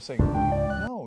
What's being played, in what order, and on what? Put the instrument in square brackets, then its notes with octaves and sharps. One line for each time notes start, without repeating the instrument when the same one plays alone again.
[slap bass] C#2 G#2 [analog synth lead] D4
[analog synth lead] G5
D5
F#6